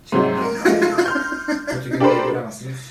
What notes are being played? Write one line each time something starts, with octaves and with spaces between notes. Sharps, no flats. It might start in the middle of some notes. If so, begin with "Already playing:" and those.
G#2 C3 F#3 G#3
A#4
F3 G#3 A3 F4
C6 F6 G6
D4 G4 A4 A#4 C5 B5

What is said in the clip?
şeyim. Kötü günde göremezsiniz,